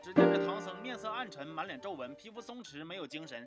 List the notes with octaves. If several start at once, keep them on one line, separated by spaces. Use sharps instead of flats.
F3 D4 G4 A#4